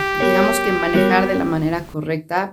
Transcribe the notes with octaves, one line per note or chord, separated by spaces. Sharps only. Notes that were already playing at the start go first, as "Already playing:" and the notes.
Already playing: G4
G3 B3 F#4 A#4 C#5
G3 B3 F#4 A#4 C#5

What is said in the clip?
digamos que manejar de la manera correcta,